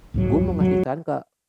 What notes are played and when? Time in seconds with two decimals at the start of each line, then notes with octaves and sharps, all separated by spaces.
0.14 C2 G#2 F#3
0.35 F2
0.61 F#3